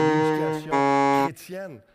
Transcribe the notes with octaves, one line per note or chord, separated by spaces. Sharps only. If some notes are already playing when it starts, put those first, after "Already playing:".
Already playing: D#3
C#3